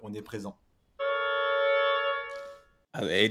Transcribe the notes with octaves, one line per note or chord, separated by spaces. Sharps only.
A4 A#4 C#5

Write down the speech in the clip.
on est présent. Allez,